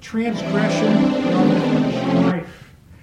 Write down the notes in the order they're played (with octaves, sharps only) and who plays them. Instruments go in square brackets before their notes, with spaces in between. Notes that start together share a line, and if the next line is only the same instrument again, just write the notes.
[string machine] E3 G3 C4 D4 E4
C4 D4
D#3 G#3 B3 C4 D4
C4
C3 F3 A3 C4 C#4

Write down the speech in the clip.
transgression loveth strife.